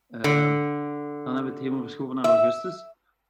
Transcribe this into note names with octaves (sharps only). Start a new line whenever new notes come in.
D3
E5